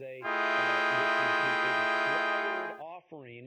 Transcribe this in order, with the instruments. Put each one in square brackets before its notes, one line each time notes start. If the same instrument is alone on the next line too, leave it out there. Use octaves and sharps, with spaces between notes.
[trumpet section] A3 E4 F4 G#4 D#5 G5